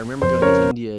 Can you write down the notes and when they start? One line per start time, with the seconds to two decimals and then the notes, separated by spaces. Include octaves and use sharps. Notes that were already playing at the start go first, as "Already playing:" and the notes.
0.21 F2 C5
0.42 C#3 A#4 C#5